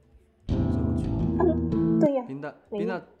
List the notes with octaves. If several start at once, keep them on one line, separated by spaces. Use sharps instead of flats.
A1 E2 G2 C3
A1
E2 A#2
E3 A3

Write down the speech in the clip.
最后去了嗯，对呀，冰大，哪个宾大，